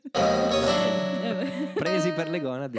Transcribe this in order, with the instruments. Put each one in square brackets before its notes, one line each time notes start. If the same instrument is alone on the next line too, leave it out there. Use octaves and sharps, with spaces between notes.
[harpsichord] D#2 G#2 B2 D#3 F3
D#2 C#5 D#6
F#3 D4 E4
D#4